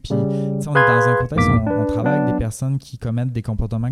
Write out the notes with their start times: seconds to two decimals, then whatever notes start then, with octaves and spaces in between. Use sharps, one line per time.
0.10 C#3 G3
0.75 G#4 B4 F5 C6 G#6
1.35 A#1 E2 G#2 A#3 D6 B6
1.67 D4 B4
2.03 F#3 B3 D4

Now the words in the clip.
puis on est dans un contexte où on travaille avec des personnes qui commettent des comportements